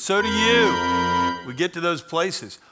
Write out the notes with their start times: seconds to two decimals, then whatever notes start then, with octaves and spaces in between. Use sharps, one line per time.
0.18 F2 A#4 B5 G6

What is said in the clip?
So do you. We get to those places.